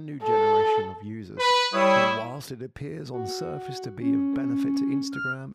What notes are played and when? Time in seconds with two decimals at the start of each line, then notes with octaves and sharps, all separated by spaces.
0.23 A4
1.39 B4
1.74 G3 E4 C#5 D#6
3.13 F#4
4.01 C#4
5.12 F6